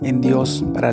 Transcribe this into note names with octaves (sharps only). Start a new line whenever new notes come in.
C#2 C#4
C#3 G3 A#3
D2
C#3 E3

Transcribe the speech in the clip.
en Dios para